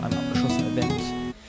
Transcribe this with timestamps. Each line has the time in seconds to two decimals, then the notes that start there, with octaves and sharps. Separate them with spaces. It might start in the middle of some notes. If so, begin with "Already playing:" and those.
Already playing: E2 B2
0.11 C#4
0.35 B3
0.49 E4
0.59 D#4
0.82 F#4
0.90 G#4
0.98 F#4